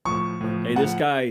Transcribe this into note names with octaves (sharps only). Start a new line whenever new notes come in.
A2 F3 C#6
A2 F3
A2 F3 F#5